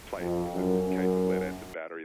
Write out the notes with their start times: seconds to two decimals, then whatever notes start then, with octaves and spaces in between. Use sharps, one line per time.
0.19 F2
0.54 F#2
0.89 F#2